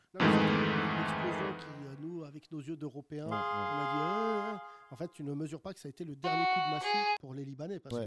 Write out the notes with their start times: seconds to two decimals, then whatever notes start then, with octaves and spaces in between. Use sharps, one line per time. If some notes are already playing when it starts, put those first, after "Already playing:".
0.20 F2 G#2 D#3 E3 G#3 A3
3.31 G#4 F5 C6
6.24 F#4
6.83 G#4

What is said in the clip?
Non, mais surtout l'explosion qui, euh, nous, avec nos yeux d'Européens, Ouais, ouais. on a dit. euh, euh, en fait, tu ne mesures pas que ça a été le dernier coup de massue pour les Libanais, parce Ouais.